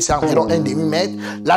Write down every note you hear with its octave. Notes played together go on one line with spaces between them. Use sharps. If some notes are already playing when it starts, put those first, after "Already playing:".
C#3
D#3
A2
G#2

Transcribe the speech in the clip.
c'est environ un demi-mètre, la